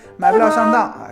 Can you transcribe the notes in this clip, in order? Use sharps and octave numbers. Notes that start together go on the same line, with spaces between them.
G5
A4
D#4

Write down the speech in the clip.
买不了上当啊！